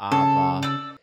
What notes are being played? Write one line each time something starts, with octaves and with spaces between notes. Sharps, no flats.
C#3 A4
D5 E6